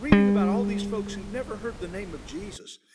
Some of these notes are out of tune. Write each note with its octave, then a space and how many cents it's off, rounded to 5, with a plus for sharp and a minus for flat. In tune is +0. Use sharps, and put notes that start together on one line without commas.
G3 +45